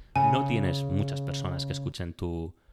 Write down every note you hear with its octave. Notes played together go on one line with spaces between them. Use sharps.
C#3 G#5